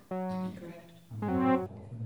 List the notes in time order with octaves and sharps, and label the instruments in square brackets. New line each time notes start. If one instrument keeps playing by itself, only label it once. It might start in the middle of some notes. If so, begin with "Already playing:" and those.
[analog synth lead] F#3
G#3
[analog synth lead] F#3 [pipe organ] C4